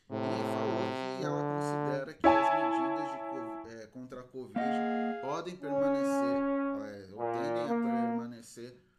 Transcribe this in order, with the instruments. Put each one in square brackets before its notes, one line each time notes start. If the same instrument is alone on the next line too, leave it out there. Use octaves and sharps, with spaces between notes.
[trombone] A2 [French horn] C3
[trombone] D3
[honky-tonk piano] E4 C#5 G#5 A5
[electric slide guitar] A#3 D#5 F#5 [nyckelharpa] G#4 F5
[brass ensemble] C#4
A#2
A#3